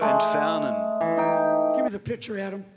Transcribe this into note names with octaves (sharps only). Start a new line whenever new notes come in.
G#3 A3
E3
D#4 G5